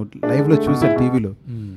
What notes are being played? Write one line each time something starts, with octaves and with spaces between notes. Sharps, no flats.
G#3 D4
D3
A3
B2
G#3 E4
B2